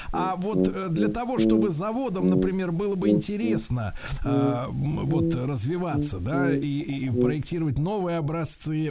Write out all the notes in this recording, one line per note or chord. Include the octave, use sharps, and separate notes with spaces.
E2
F#2
G#2
A2
F#2
G#2
A2
C#3
E3
D3
C#3
B2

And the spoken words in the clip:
А вот э, для того, чтобы заводам, например, было бы интересно э, вот развиваться, да, и, и проектировать новые образцы.